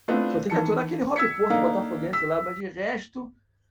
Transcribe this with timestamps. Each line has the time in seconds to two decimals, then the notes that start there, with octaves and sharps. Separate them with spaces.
0.08 A3 B3 C4 D4 E4 F4
0.50 D#3 E3 A5 C#7
1.16 E6 G#6 B6 C#7
1.50 A#3 D4 D#4 A4 F5
2.13 E6 B6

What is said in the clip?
Só tem que aturar aquele Rob Porto, Botafoguense lá, mas de resto,